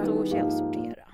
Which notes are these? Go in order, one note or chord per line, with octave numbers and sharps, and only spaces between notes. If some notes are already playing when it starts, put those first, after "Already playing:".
Already playing: D#3 G3 B3 E4 G#4
G#2 F3 A#3 D#4 G4
A#2